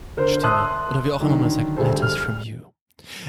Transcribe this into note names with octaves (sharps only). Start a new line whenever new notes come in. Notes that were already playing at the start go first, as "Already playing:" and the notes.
D3 A#4 C5
E5 A5 C6 D#6 E6 F#6
D3 D#3 F#3
D2 G3 G#4 A4 C5
F6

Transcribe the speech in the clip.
Stimme oder wie auch immer man das sagt, Letters from You.